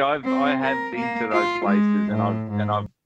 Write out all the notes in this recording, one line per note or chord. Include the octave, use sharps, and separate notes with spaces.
C4
A#4
A#3
F4
G#3
A2
G#2